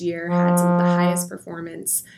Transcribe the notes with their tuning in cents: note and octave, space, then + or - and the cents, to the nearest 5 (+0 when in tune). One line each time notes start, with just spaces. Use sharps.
F3 +10